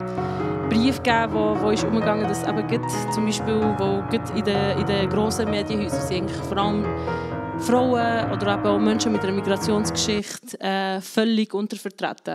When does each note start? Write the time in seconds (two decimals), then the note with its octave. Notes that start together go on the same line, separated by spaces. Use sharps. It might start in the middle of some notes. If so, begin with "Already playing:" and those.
Already playing: B1 F#3
0.17 F#1 F#4
0.40 D#3 G#4
0.63 F#2 G#4
0.86 E1
1.09 D#2 D#4
1.31 D#3 E4
1.55 E1 F#4
1.78 E2 C#5
2.01 E2 D#5
2.24 E2 F#5
2.47 D#3 G#5
2.70 B2
2.83 A#5
2.93 G#3 G#5
3.08 A#5
3.17 G#3
3.39 F#1
3.62 A#1 G#5
3.86 A#1
4.09 A#1
4.32 F#3
4.54 F#1 F#5
4.77 E2
5.00 F#3
5.23 F#1
5.47 D#2 D#5
5.69 E1
5.92 C#3 C#5
6.15 E3
6.39 E1 E4
6.61 E2 G#4
6.84 E2 G#4
7.07 E2 A#4
7.31 G#1
7.53 E3
7.76 G#1
8.00 G#1
8.22 A#1
8.46 G#2
8.68 G#2
8.91 G#2
9.14 D#3 A#4
9.37 G#3
9.61 E2
9.84 E2